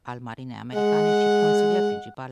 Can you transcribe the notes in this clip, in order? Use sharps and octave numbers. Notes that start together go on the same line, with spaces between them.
G#3 F#5